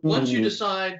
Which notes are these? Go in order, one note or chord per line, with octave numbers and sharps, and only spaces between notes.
D#3
C3
B2
A2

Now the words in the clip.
once you decide